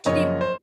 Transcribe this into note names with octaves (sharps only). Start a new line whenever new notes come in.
F#2 C#3 F3 A#3 C#5 D#5
C5